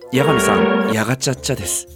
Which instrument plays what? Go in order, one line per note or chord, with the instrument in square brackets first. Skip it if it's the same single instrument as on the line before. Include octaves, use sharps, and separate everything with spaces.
[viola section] G3 A3 B3 A#4 C#5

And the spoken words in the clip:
八神さんやがちゃっちゃです。